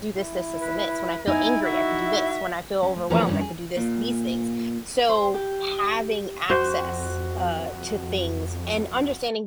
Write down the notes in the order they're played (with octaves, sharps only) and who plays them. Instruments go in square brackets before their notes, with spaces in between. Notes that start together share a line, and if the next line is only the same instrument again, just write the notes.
[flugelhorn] E4
[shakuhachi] B4
[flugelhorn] B3 [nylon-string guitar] D#4 [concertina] E4 [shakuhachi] G#5
[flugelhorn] F#4 [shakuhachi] E5
[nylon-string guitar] C#4
A3
E3 F3 A3 A#3 C#4 A#4
G2 D#3 E3 G3 C4 C#4
G#4
[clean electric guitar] A#2
C5
G4
[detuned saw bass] F2 [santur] F#4 [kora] C5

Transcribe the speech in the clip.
do this, this, this, and this. When I feel angry, I could do this. When I feel overwhelmed, I could do this, these things. So having access uh, to things and understanding